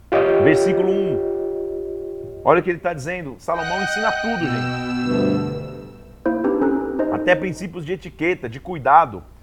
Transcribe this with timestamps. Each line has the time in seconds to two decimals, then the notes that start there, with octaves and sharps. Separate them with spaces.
0.12 F4 G4 C#5 D#5 G5
3.53 D#5 F#5 G5 F#6
4.39 B2 E6
5.01 D2 G2
6.26 A#3 E4 C5
6.44 C4 D4 D#4 G4 B4
6.61 C#4 A4 A#5 F#6
6.99 D#4 C5 D#5